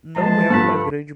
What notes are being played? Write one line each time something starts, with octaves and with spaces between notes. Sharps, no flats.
E3 F3 G#3 A5
G2 F3 A4 F#5 B5